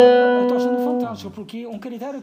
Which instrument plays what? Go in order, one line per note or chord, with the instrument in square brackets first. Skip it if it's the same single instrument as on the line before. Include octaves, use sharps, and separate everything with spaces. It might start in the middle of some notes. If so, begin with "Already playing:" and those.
Already playing: [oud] B3